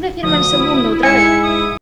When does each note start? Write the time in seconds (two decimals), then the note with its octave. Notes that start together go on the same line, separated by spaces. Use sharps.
0.23 D2 F3 D#6
0.52 E4
1.03 G#2 E5 G#5 C#7
1.43 D#6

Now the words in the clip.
decirme el segundo otra vez?